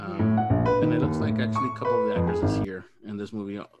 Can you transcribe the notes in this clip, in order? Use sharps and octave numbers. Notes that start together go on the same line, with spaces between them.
A2
F#5
A#1
B4
D#3
D#2
A2
C#6
B4
F2
G#4
G#1